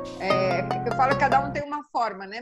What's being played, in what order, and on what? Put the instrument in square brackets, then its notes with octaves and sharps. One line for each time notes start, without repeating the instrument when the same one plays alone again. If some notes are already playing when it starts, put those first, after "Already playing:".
Already playing: [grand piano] A#2 F3 C4 D#4 [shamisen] C#5
[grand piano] F1 F2 C3 F3 G#3 [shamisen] D#5
[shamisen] F5
F#5
F5
[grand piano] C2 A#2 F3 [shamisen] C#5
[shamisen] F5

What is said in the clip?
É, eu falo que cada um tem uma forma, né?